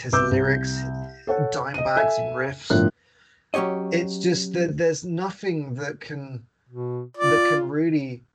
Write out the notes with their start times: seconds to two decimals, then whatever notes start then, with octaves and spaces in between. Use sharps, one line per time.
0.12 C2 B4 D6 E6 G6
0.31 C2
1.27 A4 C#5 F#5
1.74 D#5 D#7
1.96 A4 E5 G#5
2.70 G1 A2 F3 D4 A#4 F#6
3.54 F#3 C#4 G4 C#5 D#5
6.69 B2
7.17 F4 D5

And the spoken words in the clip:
his lyrics dime bags riffs it's just that there's nothing that can that can really